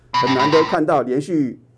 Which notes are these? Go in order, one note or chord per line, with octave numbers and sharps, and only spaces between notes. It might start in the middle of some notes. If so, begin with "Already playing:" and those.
B2
G2
A2
C3